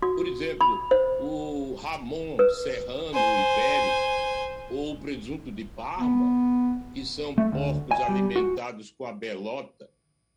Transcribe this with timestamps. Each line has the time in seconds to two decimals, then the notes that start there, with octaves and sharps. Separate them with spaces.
0.02 F#4
0.61 B5
0.91 C5
2.39 B4
3.14 C5 G#5
6.00 B3
7.38 A3
7.52 D2
7.91 G#5
8.09 G3
8.36 F#4